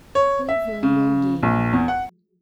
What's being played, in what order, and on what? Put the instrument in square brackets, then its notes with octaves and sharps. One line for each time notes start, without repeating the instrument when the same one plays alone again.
[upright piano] C#5
E5
C#3
A#1
E2
F#5